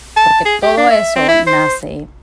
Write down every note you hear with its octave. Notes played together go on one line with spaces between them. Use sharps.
A5
G#4
G4
D4
E5
C4
E4
C5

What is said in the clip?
Porque todo eso nace